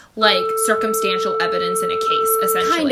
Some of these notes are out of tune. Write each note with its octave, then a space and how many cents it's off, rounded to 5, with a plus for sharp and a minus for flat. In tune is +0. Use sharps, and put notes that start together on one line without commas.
A4 +10
A4 +15